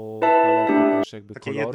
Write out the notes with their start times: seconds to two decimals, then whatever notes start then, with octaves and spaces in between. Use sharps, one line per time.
0.22 E4 B4 E5 A5
0.67 A3 D4 G4 E5